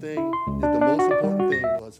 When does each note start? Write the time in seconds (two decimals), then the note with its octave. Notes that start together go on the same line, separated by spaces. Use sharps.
0.17 E4
0.33 C6
0.47 C#2
0.63 D4
0.81 D4
0.99 F#4
1.11 D5
1.24 G3
1.40 F#4
1.52 A#6
1.64 E5